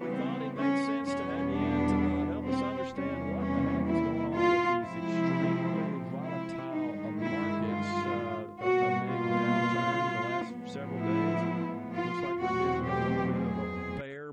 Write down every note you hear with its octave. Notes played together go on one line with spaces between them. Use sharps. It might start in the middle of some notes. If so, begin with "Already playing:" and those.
Already playing: C#3 E3 G3 B3
C4
C#4
E2 B2 G3 B3 C#4
D4
C4
E2 C3 E3 G3 A#3 C#4
C#4
E4
F4
C3 F3 G#3 C4 E4
E4
G2 D#3 G#3 D#4
E4
F4
B2 G3 A#3 F#4
F4
A2 F3 G#3 B3
E4
F4
E2 B2 F#3 A3 C4 F#4
G4
G#4